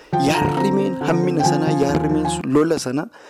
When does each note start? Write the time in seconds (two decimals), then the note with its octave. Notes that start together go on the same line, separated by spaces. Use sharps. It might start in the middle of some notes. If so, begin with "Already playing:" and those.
0.13 F3 G5
0.35 D3 A#5
0.57 C4 A#5
0.79 C4
1.01 D3
1.24 C4
1.40 G5
1.44 F3 G#5
1.67 F3
1.89 D#2
2.11 F3
2.25 G#5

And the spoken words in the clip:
yaarrimeen hammina sanaa yaarrimeen lola sana